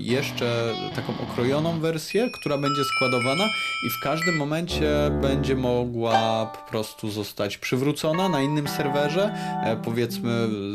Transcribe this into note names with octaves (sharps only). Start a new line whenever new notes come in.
B2 D4
G#3 A#3
F#4
C#3 E3
F#2 A2
D#7
E6
D7
C#7
G7
B6
D2 D3
D4 D5 G5
C#5 A#5
E3 G3 F#5 A5
G3